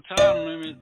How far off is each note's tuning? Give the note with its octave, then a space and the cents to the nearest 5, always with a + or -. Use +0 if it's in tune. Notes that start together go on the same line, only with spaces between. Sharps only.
D5 +25